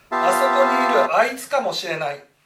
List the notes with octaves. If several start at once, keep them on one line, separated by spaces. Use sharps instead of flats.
B3 F4 G4 E5 F5 A5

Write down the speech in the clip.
あそこにいるあいつかもしれない。